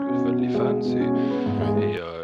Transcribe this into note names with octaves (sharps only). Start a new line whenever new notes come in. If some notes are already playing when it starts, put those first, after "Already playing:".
Already playing: C#4
B2
B2
B2
G#3
G#3
B2
C#4
G#3
B3
G#2
G#3
G#3